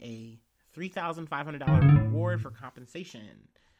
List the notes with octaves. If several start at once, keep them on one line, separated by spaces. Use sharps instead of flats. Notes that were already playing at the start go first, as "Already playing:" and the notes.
D#3
G2
C#3
D3
A2